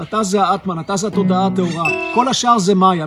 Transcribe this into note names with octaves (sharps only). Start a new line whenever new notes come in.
B2 F#3
E4 F#4 F5 E7